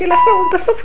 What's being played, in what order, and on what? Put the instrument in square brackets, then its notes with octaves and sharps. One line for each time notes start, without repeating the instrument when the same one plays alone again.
[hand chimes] B5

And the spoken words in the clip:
ילך, והוא בסוף